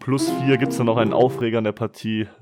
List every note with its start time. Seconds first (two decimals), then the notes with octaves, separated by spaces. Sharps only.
0.19 E4
0.27 C3 F3 G#3 F4
0.62 C3 E3 A#3
0.96 C#3 E3 G3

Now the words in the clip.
plus 4 gibt es dann noch einen Aufreger in der Partie.